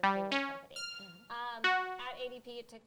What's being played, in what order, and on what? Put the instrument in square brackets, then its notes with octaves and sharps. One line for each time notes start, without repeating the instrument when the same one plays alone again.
[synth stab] G3
C#4
F6
F#4